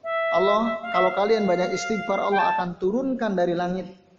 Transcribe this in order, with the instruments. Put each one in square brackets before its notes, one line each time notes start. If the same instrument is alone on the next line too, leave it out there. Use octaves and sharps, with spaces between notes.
[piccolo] E5
F5
E5
F5
G5
A5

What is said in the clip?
Allah kalau kalian banyak istighfar Allah akan turunkan dari langit